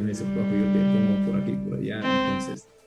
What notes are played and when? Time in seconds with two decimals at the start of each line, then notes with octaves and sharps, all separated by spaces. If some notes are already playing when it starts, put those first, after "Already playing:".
0.14 G3
2.02 C4